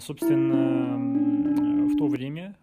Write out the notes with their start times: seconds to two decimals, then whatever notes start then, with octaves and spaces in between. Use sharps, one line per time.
0.22 E4
0.53 C#4
0.84 C#4
1.15 D4
1.46 D4
1.76 D4